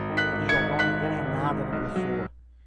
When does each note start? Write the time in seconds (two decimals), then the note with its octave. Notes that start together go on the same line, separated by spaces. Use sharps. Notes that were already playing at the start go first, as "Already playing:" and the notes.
Already playing: G#1
0.10 D#3
0.17 F#6 B6
0.33 G#1
0.49 G#6 C#7
0.56 G#2
0.79 G#1 F#6 B6
1.02 D#3
1.25 G#1
1.49 G#2
1.73 B1
1.96 F#3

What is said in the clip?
de jogar uma granada na pessoa.